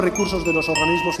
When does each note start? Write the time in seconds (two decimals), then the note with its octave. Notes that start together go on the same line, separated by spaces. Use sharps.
0.16 B5 D7
0.45 E7
0.75 A#5 A#6 E7 F7 G7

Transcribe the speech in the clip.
recursos de los organismos